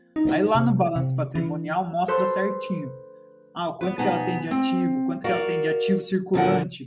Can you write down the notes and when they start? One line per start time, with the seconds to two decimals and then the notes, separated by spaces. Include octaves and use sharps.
0.16 D#4
0.55 C3
0.96 C3
1.35 E3
2.08 A4 B4 C5 C6
3.81 B3 B4
3.98 B2 B3 D#4 G#5
4.51 C4
5.24 F#4 A#4 D5 F5
6.34 D#2 A#2 D3 D4 A#4 F#5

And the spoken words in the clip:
Aí lá no balanço patrimonial mostra certinho. Ah, o quanto que ela tem de ativo, quanto que ela tem de ativo circulante,